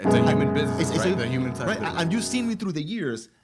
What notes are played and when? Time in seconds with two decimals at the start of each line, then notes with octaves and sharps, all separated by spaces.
0.05 F#2 B2 G#3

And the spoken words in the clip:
It's a human And business, it's- it's right? a- the human side. Right. Business. And you've seen me through the years.